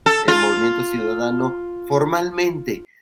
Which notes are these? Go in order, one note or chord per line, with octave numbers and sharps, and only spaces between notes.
A4
F4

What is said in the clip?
eh, Movimiento Ciudadano formalmente,